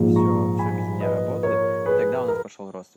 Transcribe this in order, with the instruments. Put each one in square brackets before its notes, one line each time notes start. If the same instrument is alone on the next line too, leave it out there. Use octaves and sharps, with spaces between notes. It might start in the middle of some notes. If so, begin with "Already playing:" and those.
Already playing: [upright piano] A#1 G#2 F3
[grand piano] A#5 C#6
G#5 B5
B4 D#5
A#4 C#5
G#4 B4
A#4